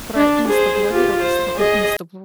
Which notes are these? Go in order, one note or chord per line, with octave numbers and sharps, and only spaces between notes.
D4
G#4 C5
F4 G4
C5
G#4 D#5